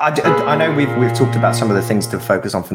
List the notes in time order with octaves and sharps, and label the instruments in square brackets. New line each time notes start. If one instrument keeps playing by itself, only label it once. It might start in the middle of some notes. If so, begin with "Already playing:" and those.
[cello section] A#2 [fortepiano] G#4 B4 E6